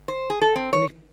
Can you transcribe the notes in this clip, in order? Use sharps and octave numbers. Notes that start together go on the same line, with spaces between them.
C5
G#4
A4
C4
C#5